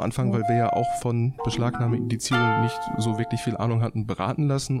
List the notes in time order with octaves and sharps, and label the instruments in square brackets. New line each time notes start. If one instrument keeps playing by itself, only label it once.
[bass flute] G3
F5
[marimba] A#4 F#5 G5 A#5 C6
G#3 A3 B3 E4
F#5 B5 D6 E6 F#6
B3 D#4 E4 F#4
[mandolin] A4 F5 D6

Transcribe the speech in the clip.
Anfang, weil wir ja auch von Beschlagnahmeindizierung nicht so wirklich viel Ahnung hatten, beraten lassen.